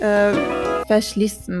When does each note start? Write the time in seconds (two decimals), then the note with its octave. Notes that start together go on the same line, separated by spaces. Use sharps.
0.16 A#4
0.33 F#3 B3 C#4 D4 E4 D5
0.50 B4 E5 F5
0.65 G#4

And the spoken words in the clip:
äh, verschließen